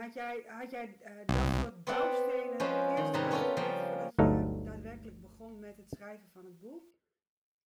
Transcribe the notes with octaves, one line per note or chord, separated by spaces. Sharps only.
C2
B3 C4 D5 F#5 G5
F3 G#3 C#4 B4 C5
D#3
G#2 C3 G3 G#4 B4 A#5
B3 C#4 F4 G4 A4 A#4
C#3 F3 G3 A#3
G1 D2 F#3 D#4 A4 F5